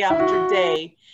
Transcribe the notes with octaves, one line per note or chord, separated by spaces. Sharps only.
E4
F#4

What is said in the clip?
after day,